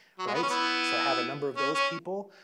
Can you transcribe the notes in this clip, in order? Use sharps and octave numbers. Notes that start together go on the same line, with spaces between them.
F#3
G#3
B3
C#4
B3 E4
C#4
C#4